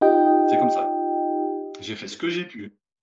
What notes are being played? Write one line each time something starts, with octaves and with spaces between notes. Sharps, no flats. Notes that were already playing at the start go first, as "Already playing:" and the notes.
D#4 F4 G4 D#5 G5